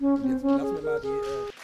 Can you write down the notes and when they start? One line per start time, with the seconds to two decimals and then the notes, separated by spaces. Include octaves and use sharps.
0.01 C#4
0.22 C4
0.42 C#4
0.62 G#4
0.83 A#4
1.03 G#4